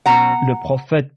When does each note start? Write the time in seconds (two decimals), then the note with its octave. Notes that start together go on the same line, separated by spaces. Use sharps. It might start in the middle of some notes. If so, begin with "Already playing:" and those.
0.06 B2 F#3 C#4 F#5 A#5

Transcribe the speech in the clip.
Le prophète